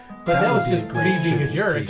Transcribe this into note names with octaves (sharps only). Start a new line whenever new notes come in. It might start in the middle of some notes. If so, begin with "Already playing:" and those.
Already playing: B3
G#3
F3 F5
E3
A3
F3 G#5
E3
D3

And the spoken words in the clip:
But that, was would be a just great me being a jerk.